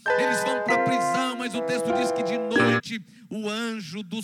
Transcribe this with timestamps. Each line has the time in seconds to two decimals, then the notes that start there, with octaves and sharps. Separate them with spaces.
0.06 G#3 B4 A5 G6
0.69 C4 F4 A#4 B6
1.55 E3
1.90 F4 G5
2.56 A#2 D4 G4 G#6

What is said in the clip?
eles vão para a prisão, mas o texto diz que de noite o anjo do